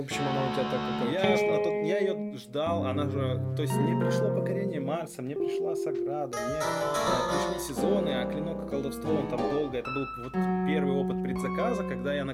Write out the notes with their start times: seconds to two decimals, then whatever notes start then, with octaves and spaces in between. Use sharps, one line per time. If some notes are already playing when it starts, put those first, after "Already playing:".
0.11 A3 F#4
1.24 G#3
2.66 G2 C3
3.70 F#3 G#3 A#3 A#5
4.01 F3 A#4
5.36 F4 G4
6.33 G#4 D#5
6.61 E3 D4 G4 A#4 E5
6.81 D3
6.94 A3 A#3 A#4 D5 E5 G#5
7.07 F3 F#3 A#3 B3
7.29 F3 G3 F4 F#4
7.76 E3 G3 G#3 A#3 C4 D4
8.71 A#3
9.04 E3 G3 G#3 B3 D4 D#4
9.38 D#4 F4 G4 G#4 C#5 D5
9.85 E6
10.34 F#3
11.36 C#6
11.59 C5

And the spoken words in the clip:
в общем, она у тебя так как Я, на тот, я ее ждал, она же, то есть мне пришло покорение Марса, мне пришла Саграда, мне э, пришли сезоны, а клинок и колдовство он там долго. Это был вот первый опыт предзаказа, когда я на